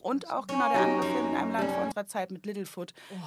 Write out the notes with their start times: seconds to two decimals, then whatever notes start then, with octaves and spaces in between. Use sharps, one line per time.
0.49 C#4
0.74 F#3 D#4 G4
1.02 F#2
1.59 G3 C#4